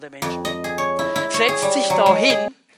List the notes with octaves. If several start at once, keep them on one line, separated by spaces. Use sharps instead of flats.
F2
D#5
G#4
C#5
E4
E4
C#5
G#4
G3
F#3
G#3
G#4